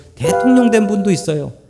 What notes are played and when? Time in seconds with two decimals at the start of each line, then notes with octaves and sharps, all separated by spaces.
0.24 B4
0.28 G4
0.33 F5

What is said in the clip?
대통령 된 분도 있어요.